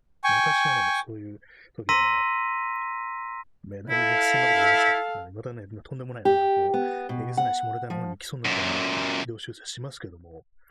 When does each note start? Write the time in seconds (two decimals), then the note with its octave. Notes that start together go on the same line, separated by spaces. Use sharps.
0.24 G5 G#5 C#6
1.89 A#5 C6 E6 A#6 B6 D#7
3.90 E4 A4 F5
6.25 G4
6.74 B3
7.09 B2
7.37 F#5
7.90 F3
8.46 F#2 A#2